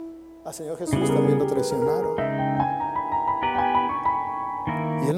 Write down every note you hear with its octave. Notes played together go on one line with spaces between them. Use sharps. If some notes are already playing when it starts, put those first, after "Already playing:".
Already playing: E4
D#4
C#3 G3 B3 E4
G#4
A#4
G#4
G4
B4
A#4
A#4
G#4
A#4
C#3 G#3 D#4 E5
G5
G5
G#5
A#5
B5
A#5
B5
B3 G4 B4 A#5
G5
G#5
B5
C#6
B5
D#3 A#3 E4 A#4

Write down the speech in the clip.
Al Señor Jesús también lo traicionaron. Y Él